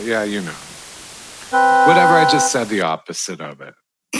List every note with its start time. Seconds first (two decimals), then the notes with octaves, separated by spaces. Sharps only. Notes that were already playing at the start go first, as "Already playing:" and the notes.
1.52 C4 B4